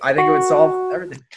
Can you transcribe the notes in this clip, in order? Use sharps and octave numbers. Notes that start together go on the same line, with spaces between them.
F#4